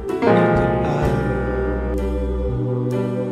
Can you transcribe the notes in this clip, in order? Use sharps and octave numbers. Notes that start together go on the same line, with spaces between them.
A#3
A#2 F3 G#3